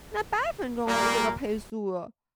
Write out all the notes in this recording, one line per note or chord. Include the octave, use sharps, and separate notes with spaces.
A#2 G3 A#3